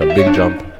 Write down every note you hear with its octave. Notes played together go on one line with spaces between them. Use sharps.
G4
E5
C#5
D4
D#4